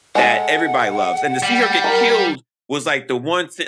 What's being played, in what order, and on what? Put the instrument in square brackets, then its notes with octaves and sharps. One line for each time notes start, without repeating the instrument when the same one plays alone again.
[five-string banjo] G#3 A4 [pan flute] F#5
[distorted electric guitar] G3
[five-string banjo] A#4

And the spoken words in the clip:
that everybody loves, and to see her get killed was like the one thing.